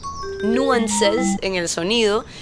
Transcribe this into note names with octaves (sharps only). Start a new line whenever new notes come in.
C#6
G4
G4
A#4
G#3
A#5
E4
G3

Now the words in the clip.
nuances en el sonido